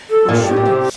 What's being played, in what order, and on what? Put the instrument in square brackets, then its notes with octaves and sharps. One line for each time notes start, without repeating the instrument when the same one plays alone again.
[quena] A4
[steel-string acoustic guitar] A#2
G2
[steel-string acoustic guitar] A2 [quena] G4
[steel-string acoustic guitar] A#2
C3